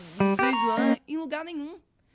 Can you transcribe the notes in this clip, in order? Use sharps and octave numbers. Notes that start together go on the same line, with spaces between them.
G3
G4 B4
A#5 C#6
A#3 C#4 D#5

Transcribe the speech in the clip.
do Islã em lugar nenhum.